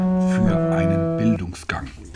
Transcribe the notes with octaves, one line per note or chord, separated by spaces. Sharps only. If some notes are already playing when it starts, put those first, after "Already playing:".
Already playing: F#3
E3